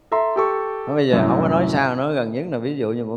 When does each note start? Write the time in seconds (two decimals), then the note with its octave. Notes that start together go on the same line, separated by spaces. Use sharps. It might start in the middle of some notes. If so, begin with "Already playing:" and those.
0.11 A4 E5 A#5 C6
0.36 G4 A4 C#6
1.11 C2 F#2 A2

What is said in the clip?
Thôi bây giờ không có nói sao nói gần nhất là ví dụ như một